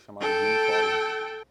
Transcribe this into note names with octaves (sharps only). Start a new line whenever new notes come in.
A4 G5